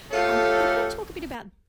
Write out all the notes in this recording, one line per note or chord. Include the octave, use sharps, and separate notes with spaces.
A3 C#4 F4 G4 A4